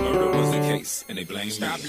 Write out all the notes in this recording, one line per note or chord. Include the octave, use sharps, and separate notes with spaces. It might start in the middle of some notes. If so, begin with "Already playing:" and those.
Already playing: G3 C4
F#3
D3
D3